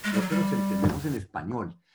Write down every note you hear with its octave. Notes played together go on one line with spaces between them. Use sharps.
G#3
G3
F#3
G3